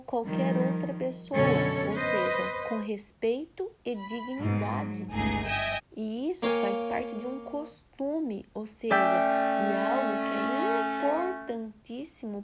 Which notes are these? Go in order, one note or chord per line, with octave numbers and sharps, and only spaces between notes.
D#3 F3 G3
F#2 B2 D3 C#4 A4 C#5
B4 C5 D#5
B5
G#2 B2
F#3
G1 C#2 A3 D#4 G#4
D#5 E5 G5 G#5
A#3 C#5 F5 G5 G#5
A3 C#4 D5 E5 G5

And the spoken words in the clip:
qualquer outra pessoa, ou seja, com respeito e dignidade. E isso faz parte de um costume, ou seja, de algo que é importantíssimo